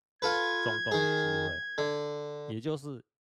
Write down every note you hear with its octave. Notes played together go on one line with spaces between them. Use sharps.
F4 A4 B4 G#6
D#3 G#4
D3